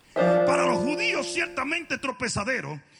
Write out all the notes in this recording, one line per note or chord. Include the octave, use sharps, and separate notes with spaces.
F3 D4 C5 E5